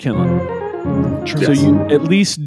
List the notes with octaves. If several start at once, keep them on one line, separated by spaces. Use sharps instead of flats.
F2 C3 F3 C#5
C5
C5
A#4
G#4
F4
F2 C#3 G#3 C#4
D#4
F4
D#4
D#4
G2 D#3 G#3 C#4
D#4
C#4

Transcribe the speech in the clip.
Kindlon. True. So Yes. you at least